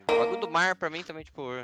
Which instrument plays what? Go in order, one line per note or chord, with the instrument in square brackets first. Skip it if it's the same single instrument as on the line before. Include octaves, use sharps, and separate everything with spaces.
[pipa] A#3